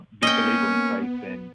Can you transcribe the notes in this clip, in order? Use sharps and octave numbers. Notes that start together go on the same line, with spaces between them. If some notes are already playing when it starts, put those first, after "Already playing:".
A#3 B3 C#4 D#5 G5